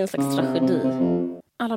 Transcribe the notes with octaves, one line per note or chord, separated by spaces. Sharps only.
C#3
C3
C3
C3
F2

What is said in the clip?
en slags tragedi. Alla